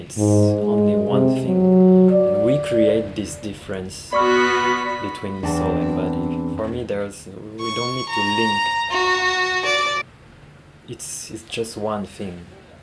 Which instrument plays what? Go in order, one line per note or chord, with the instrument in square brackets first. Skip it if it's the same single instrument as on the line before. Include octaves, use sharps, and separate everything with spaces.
[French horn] G#2
G#3
C3
F#3
D5
[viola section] B3 F#4 [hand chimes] D5 C#6 F6 [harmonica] B5
[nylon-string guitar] E2 C4 D4 A5
[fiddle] C#6
A#5
F#4
D5